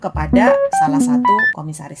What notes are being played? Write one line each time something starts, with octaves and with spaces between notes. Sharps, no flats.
C#2
B3
C#5
G5
C#4
B3
B5
A6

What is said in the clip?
kepada salah satu komisaris